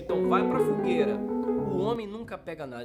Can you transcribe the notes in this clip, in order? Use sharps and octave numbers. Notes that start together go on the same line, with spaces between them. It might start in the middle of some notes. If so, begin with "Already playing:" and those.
F#3
B3 A#4
B3 A4
D#3 G#4
G#3
G4
B3
G#3 G#4
B3
B3 A4
B3 G#4
C#2 A4
C#3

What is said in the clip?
Então vai pra fogueira. O homem nunca pega nada.